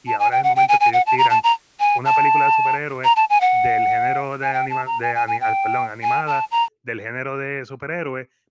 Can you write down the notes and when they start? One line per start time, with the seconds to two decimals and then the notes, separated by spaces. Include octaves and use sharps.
0.07 A5
0.20 G#5
0.32 G5
0.44 F#5
0.56 G5
0.68 G#5
0.80 G#5
0.93 F#5
1.06 A5
1.18 A#5
1.30 A5
1.44 A#5
1.80 G#5
2.05 A5
3.04 A#5
3.16 A5
3.30 G#5
3.41 F#5
4.43 G#5
4.53 G5
4.70 A5
4.86 A#5
5.02 G#5
5.15 G#5
5.28 G#5
5.41 G5
6.03 G#5
6.27 A5
6.51 A#5